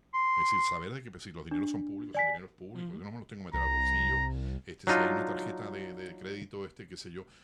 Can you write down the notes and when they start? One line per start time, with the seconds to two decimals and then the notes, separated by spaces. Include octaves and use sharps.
0.14 C6
1.51 D4
2.14 D5 G#5 B6
3.54 C2 A#5
4.87 F#3 D4 D#4 F4